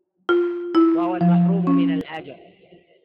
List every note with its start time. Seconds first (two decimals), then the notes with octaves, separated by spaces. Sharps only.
0.29 F4
0.75 E4
1.21 F3
1.67 C#4